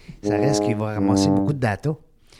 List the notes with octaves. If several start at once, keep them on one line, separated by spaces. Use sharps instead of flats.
G#2
G2